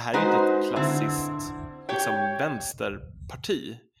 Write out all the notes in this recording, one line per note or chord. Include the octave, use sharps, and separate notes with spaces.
G#3 D#4 F#4 B4 C5
D3 C4 E4
G4 C#5 G5